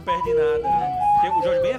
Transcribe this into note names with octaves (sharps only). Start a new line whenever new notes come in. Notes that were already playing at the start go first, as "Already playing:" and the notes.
B5
A#4
G#5
F#5
G#5
A5
C5